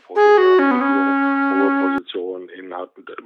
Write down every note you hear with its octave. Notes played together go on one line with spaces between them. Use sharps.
G#4
F#4
C#4
B3
C#4